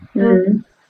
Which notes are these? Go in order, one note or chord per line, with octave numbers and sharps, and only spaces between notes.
A#3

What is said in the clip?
Mhm.